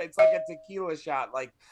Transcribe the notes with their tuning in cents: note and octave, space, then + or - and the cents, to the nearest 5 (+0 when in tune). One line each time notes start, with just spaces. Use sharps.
D#5 +40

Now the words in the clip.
It's like a tequila shot. Like,